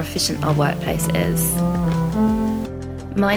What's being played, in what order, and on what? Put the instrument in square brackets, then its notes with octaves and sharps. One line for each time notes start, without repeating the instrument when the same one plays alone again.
[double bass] D3
F3
E3
F3
E3
A3